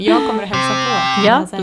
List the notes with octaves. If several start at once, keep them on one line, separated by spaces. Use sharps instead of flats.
A4
C3 C4
G5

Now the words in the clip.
Jag kommer att hälsa på kan Ja, jag säga.